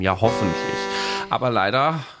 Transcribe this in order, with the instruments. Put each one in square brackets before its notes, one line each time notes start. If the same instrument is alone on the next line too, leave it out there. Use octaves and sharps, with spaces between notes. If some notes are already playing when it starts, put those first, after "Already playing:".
[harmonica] G3 [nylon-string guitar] B3 E4 C#5